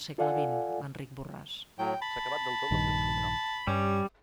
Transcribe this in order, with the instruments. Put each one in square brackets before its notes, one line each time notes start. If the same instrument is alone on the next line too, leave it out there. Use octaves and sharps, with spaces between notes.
[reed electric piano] F4 A4 D5 F5 F#5 G#5
[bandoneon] A2 F#3 [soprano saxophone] G5
[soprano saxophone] A5 [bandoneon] B5
[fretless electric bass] A#1 G2 D#3
[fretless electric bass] G2 [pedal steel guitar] G3 [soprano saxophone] C#4